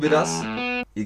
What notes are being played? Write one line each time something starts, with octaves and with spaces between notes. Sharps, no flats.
E2
A2
B3